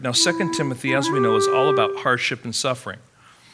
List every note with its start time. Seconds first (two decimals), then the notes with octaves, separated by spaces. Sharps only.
0.14 E4
0.87 E4
0.96 C#4
1.04 E4
1.12 G4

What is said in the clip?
Now, 2 Timothy, as we know, is all about hardship and suffering.